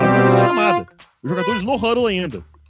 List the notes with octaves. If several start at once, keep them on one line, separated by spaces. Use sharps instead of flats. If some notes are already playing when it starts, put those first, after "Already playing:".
Already playing: B2 G3 C4 G4
F4
B4